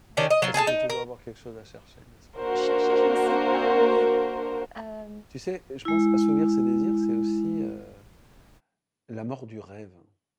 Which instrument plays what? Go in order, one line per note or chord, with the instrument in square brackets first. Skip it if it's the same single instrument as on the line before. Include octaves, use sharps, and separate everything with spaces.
[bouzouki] D#3 C#4 D4 G4
D#5
F#3 F4
G#4 A4 G5 A5
D#4
A#4
[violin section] A#3 D4 F#4 A#4 C5
[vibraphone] G#3 E4